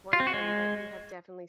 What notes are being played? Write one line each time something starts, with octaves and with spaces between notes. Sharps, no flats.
F4
C4
F#4
G#3